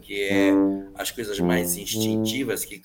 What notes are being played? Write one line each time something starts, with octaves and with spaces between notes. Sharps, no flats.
G2
F2
A2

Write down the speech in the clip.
que é as coisas mais instintivas, que